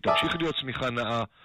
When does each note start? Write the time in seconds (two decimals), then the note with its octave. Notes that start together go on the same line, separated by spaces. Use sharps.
0.07 D5 E5 G#5 A5 D6 D#6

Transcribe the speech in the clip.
תמשיך להיות צמיחה נאה,